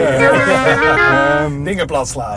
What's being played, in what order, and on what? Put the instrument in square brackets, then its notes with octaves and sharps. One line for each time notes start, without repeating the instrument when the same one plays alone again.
[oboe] C#4 [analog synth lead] A#4
[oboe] D#4
[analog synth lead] C5
[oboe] C#4
[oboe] C4 [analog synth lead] C5
[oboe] C#4 [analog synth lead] A#4
[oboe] C#4
[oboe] D#4 [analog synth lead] A#4
[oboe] F4 [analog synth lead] G#4
[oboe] D#4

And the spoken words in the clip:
Ja, ja, ja, ja. Ehm, Dingen plat slaan.